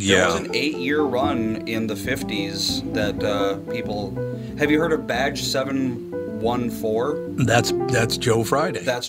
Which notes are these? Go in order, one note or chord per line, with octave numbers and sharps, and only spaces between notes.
A3
F3 B4
F3
A4
F3
F3 A4
G2
G4
A3
G1 E4
F3
F3
G2
G2
A1
G3
E3
G2
A1 C4
E3
C4
A1
A1 B4
C5
G2
B4
E3
A3 B4
C2
B2
B2 B4
A3
C2
C2 A4
A3
A3
C2
B2
A3
G2
F3
F3
G2 B4
A3
A1
A3
G2
F3
F3 B4
G2
A1
F3 G4
F4
C3 G4
C2
F3
C2
F3
F3 A4
F3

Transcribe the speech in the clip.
Yeah. was an eight-year run in the '50s that uh, people. Have you heard of Badge Seven One Four? That's, that's Joe Friday. That's